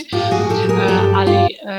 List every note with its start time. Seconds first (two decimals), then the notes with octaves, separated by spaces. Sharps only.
0.12 A2 F4 G4
0.31 F#4 G#4
0.37 A2
0.50 G4 A4
0.63 F#3
0.69 G#4 A#4
0.88 G2 G4 A4
1.14 G2
1.26 F4 G4